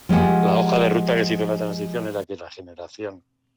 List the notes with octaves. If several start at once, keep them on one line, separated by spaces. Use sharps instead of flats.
F3 G#3 G4 F#5